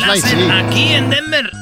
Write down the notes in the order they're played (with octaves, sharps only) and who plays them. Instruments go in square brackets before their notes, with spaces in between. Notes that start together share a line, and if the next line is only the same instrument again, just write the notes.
[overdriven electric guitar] A2 B3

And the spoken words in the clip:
¿La Light, hacen sí. aquí en Denver